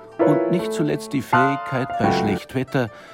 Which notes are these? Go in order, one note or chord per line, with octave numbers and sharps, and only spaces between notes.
E4 F4 A#4 B4 C#5
A3
F5 A5 C6 D#6 F6 F#6
F5
C#2 F#3 A3 F#4 G5